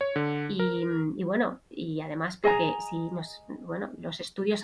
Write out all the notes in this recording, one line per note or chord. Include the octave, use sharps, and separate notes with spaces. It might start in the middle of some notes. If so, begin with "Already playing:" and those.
C#5
D3
A#4
G#4 D#5 G#5 A#5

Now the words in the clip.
Y, bueno, y además porque si nos, bueno, los estudios